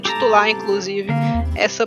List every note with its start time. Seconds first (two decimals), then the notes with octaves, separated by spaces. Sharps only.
0.05 G4 A4 A#5
1.09 D3 A#3 F5
1.34 D#2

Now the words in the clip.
titular, inclusive, essa